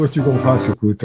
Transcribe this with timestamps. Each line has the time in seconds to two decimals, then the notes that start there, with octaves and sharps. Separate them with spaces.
0.19 G#1 D4 F4
0.35 D#4 G4
0.43 G2
0.51 F3 G#3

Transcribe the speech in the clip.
veux-tu qu'on fasse Écoute,